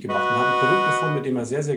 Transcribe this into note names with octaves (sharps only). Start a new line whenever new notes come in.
F#4 B4 D#5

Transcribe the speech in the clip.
gemacht und hat ein Produkt gefunden, mit dem er sehr, sehr